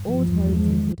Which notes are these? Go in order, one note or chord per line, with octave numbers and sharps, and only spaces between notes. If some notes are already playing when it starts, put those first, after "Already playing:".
Already playing: G2
F3
E2
G#3
D#3